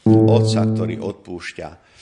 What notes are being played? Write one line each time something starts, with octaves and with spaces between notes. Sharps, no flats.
A2